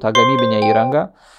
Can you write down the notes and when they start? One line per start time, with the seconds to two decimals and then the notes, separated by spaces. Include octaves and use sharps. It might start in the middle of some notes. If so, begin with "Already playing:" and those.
0.15 C5 C6 C7
0.39 C5
0.62 G5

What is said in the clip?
tą gamybinę įrangą